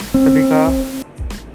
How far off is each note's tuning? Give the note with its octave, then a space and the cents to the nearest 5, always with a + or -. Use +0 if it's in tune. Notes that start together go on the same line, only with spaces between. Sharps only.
C4 +30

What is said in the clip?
सभी का।